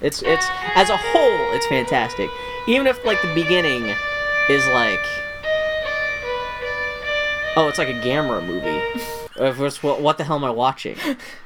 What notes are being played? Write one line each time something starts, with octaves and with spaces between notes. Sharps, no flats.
F#4
G#4
A#4
B4
D5
D5
D5
D#5
D5
B4
D5
D5
D#5
A#4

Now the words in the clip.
It's it's as a whole, it's fantastic. Even if like the beginning is like oh, it's like a Gamera movie. Of course, what, what the hell am I watching?